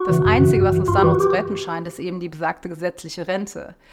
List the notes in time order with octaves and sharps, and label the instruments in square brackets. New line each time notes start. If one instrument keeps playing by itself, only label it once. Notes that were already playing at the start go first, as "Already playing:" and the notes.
Already playing: [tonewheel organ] F#4
C#3 E3
F#2
C#3 E3
G2
E3
G2 F4
G4
E3 F#4
G4